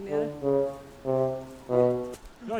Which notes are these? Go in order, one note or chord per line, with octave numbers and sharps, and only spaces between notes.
D3
C#3
C3
B2